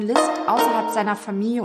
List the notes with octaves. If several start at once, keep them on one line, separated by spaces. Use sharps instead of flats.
D#4 F4 D#5
A3 D#4 A#4